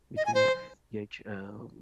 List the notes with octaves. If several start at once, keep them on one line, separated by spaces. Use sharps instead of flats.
D#5
G#5
C5